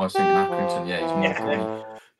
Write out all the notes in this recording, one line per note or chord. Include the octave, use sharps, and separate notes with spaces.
G4
F3
E3
A2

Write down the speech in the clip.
I was thinking Accrington. Yeah, he's Yeah. Morecambe.